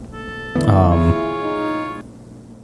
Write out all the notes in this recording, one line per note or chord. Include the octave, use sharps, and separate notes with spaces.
A4
D3 E3 B3 D4 E4
F4 G#4 C#5
D#4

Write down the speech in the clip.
Um.